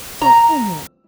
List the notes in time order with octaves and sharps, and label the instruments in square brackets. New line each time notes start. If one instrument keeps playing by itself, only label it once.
[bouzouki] A#5